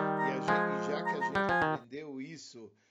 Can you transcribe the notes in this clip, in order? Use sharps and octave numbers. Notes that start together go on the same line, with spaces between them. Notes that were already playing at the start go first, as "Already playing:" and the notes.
Already playing: D#3 G3
A#5
F3 G#3 G#5
A#5
A#5
G3 G5
F3 G#5
D#3